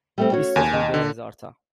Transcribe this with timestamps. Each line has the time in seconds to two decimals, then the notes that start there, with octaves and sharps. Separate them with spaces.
0.18 G3 A3 C4
0.32 C#4 F#4 C#5
0.56 D#2 G#5
0.73 D#3
0.94 D3